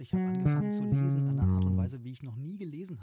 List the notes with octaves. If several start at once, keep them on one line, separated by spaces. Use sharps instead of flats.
F#3
D3
G#3
C#3
F#2